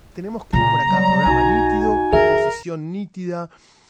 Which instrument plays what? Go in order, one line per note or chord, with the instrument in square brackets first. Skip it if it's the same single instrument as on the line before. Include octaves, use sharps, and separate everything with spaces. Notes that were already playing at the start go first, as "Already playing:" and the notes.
[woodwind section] A#2 [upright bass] C#3 A#3 [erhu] A#5
[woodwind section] F#3 G3
[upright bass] B1 [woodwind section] D#4 F#4 G#5
[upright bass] F2 D#3 [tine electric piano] G#4 E5 [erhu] A#4